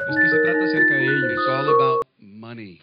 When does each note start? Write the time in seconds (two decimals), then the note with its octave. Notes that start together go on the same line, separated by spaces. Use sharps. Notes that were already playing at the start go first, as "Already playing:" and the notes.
Already playing: C#5 F#6
0.09 D#4
0.16 A6
0.32 A#4
0.46 A#6
0.54 D#4
0.77 F4 A6
1.00 F4
1.07 F#6
1.22 C5
1.37 D#6
1.45 C5
1.67 A#4 C#6